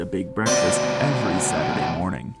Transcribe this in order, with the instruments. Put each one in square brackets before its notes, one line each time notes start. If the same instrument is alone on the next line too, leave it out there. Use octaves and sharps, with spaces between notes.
[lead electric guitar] D2 B2 [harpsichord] C5 D5 D#5